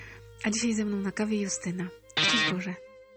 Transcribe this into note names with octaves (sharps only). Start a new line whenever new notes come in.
D#3
G3
D#3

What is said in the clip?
A dzisiaj ze mną na kawie Justyna. Szczęść Boże.